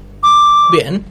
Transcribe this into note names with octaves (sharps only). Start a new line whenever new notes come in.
D6